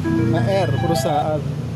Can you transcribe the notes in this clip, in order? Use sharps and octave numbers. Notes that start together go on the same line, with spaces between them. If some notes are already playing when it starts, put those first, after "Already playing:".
E4
A#4
G#6
F#7
G#6
G5
E5
F#5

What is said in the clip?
PR perusahaan.